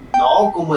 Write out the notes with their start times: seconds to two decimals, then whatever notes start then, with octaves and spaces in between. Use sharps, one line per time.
0.14 G5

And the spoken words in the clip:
no, como